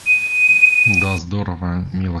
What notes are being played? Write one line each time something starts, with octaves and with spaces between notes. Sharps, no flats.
D#7